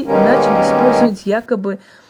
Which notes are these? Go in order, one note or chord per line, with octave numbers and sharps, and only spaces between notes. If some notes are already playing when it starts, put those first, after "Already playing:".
B2 D#3 G3 G#3 A#3 C#4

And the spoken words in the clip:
и начали использовать якобы